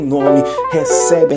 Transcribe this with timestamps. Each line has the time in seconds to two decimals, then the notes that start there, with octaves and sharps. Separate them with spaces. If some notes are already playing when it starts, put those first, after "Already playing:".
0.20 G4
0.25 F#4 A4 D5
0.58 B4
0.64 C5
0.71 B4
0.78 C5
0.86 B4
0.89 F#4 A4 C5
1.00 B4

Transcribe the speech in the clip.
nome. Recebe